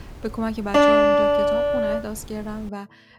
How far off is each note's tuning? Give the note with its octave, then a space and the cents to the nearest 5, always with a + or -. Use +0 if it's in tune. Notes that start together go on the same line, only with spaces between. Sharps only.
D4 -20